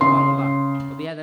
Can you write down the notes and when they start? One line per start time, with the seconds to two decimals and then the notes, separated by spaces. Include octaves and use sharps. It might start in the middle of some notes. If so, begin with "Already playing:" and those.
0.01 C#3 C6